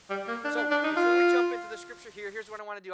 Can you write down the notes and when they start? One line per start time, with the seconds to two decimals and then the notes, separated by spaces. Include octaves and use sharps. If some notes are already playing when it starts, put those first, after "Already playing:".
0.10 G3
0.28 A#3
0.44 D4
0.57 D4
0.71 D4
0.84 D#4
0.97 F4